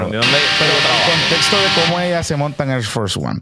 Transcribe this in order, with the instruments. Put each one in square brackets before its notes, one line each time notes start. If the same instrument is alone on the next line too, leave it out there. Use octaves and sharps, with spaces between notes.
[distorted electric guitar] D#3 G3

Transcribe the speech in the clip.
reunión donde Pero hubo el trabajo. contexto de cómo ella se monta en el First One.